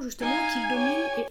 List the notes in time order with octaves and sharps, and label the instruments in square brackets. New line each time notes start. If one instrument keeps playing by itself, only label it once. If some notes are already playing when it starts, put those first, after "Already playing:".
[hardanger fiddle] D#4 F5 [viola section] G#5
[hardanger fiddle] G4 C#5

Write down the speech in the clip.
justement qu'il domine et